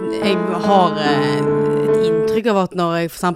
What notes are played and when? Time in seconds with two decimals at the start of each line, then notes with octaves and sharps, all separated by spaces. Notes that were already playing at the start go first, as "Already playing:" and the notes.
Already playing: A3 E4
0.22 G#3
0.63 G#3
1.05 D3
1.47 A3
1.88 A3